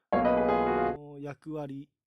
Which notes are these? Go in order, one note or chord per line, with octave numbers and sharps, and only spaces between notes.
B1 B2 A#3 C#5 F5
B4 D#5
G#4 B4
F4 G#4
F#4
F4